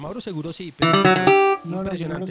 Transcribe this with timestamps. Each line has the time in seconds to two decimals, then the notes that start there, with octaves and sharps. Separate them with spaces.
0.82 E3
0.93 G3
1.05 F#3
1.16 F#3
1.27 G4